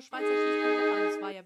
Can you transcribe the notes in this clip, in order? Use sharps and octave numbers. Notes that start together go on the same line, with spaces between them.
D#4 G#4